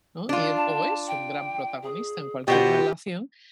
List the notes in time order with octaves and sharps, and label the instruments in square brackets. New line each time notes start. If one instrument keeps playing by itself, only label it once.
[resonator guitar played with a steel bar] D4 F4
[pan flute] A5
G5
G#4
[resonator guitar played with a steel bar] B2 C5 F#5 [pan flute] F4 [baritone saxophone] G4